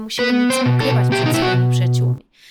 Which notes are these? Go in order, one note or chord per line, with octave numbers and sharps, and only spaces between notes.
B3 B4
C5
B2
A4
B2 G4
D#4
E4
F#4